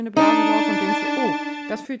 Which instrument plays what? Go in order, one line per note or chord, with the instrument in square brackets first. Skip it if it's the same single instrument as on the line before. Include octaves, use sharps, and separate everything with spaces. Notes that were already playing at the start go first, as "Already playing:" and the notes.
[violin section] D4 A5 [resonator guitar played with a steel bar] D#4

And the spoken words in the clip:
eine Blase laufe und denke so, oh, das fühlt